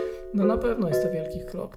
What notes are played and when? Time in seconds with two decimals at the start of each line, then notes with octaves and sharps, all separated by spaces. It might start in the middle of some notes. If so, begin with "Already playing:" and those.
Already playing: F#4 A4 C5 E5
0.42 F#4 A4 C5
0.92 F#4 B4 D#5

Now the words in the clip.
no na pewno jest to wielki krok.